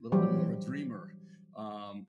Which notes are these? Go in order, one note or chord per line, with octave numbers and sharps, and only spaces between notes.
E3 F#3 G3 G4 C5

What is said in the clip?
little mm. bit more of a mm. dreamer, um,